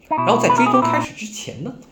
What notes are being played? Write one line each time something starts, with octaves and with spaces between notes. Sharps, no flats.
D#4
B2 E4
B4
A#4
G#4
G4
A#2 E4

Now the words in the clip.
然后在追踪开始之前呢，